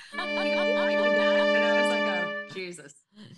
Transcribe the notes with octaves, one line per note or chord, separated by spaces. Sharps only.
G#3 D4 D5